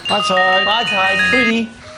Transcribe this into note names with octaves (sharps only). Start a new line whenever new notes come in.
F7
D#6
A#6
F7
F#7
D#7
A#6
G#6
C7